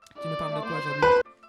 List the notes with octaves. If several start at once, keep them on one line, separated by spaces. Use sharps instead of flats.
D5
C5
B4